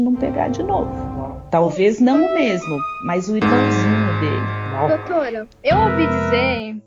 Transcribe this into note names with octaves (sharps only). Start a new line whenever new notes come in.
G#1 D2 C3 A3 A#3 C4
F#1 C2 F2 A2 D3 C4
E5
D#6
G#1 G#2
F2 C3 G#3 A#4 B4 E5